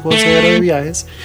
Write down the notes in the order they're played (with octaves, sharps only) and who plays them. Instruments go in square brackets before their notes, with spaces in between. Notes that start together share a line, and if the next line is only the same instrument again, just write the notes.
[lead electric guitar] A3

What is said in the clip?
consejero de viajes